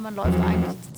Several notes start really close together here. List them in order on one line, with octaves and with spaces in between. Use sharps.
E2 F#3 F3